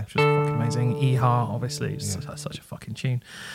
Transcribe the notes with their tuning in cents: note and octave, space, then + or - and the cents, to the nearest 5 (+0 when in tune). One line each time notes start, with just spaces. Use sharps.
D3 +0 A4 +0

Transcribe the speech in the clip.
which was fucking amazing. E Heart, obviously, it's Yeah. such, a fucking tune.